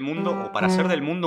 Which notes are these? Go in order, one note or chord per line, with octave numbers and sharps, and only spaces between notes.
G3
F#3